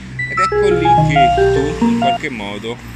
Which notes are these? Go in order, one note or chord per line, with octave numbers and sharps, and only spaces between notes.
B6
E6
G#4
F4
G#5
D#3
F5
G4
A4
A#3
F5